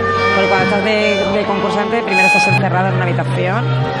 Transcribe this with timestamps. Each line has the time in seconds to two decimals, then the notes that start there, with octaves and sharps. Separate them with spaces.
0.16 A#4
0.99 D5
1.43 A3
2.10 G#5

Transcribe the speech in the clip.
Porque cuando estás de, concursante, primero estás encerrado en una habitación,